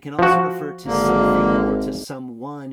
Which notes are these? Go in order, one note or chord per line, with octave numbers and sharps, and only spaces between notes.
F3 F#4
G#1 D3 A#3